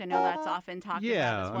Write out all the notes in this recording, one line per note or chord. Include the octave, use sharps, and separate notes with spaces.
C#4 F#4 A#4
D#4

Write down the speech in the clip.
I know that's often talked yeah, about Yeah, well.